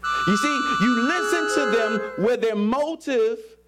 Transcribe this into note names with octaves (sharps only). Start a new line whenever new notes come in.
D6 E6 F#6
G#4
C5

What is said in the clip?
You see, you listen to them where their motive